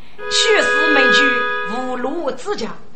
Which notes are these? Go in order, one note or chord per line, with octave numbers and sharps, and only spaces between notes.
G#4 B4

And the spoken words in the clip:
去世没去无路之家，